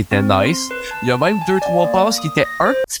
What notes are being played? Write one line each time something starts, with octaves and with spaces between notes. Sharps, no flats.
C4
C6
B4
A5
A5
G#5
D5
A#3
D#6
A#6
C5